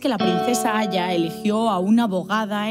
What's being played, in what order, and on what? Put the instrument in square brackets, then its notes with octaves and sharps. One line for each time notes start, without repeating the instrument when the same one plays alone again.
[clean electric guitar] A3 F#4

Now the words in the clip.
que la princesa Aya eligió a una abogada